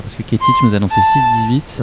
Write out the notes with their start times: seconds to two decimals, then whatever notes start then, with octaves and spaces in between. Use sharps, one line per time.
0.41 C6
0.90 A5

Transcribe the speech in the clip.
Parce que Katie, tu nous as annoncé 6-18.